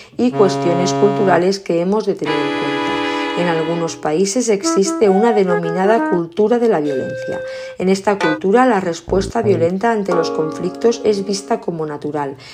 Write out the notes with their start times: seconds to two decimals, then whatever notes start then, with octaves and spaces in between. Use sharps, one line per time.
0.32 C#3
2.25 D4 E4 G#4 B4
4.63 E4
4.85 E4
5.06 F#5
5.47 G#4
5.63 G#4
5.83 F#4
5.96 D#4
6.86 C5
8.21 F3 B4 C5
9.08 A1
9.43 A#2
10.11 A#3 C#4 G#4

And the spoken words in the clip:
y cuestiones culturales que hemos de tener en cuenta. En algunos países existe una denominada cultura de la violencia. En esta cultura la respuesta violenta ante los conflictos es vista como natural,